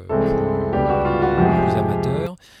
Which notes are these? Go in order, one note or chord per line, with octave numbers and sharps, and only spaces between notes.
C2 C3 E3 G#3 C4 A4
C#2 B2 G3 B3 D4 G4
F#4
F4
F#4
F2 C3 F3 G#3 G4
G#4
G4